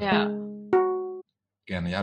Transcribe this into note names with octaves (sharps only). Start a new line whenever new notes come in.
G#3
F#4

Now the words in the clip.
Ja. Gerne, ja.